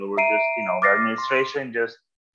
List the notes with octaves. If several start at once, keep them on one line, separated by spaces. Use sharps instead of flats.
E5 A#5 C7 D7 D#7
D6 F6 A6 A#6 C7
C6